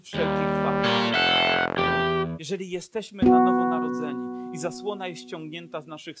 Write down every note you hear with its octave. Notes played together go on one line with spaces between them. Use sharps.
D#2 G3
A#2 A4 C#5
F1 A4 E5 F#5
E2 G4
B3 F#4